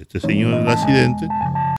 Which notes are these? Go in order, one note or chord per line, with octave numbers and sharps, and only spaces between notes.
G#2 E3 A3 C4 D#4 C#5
D#5
A5
E2 B2 G#3 G#5
A5
F#2 C#3 F3 G#5
A5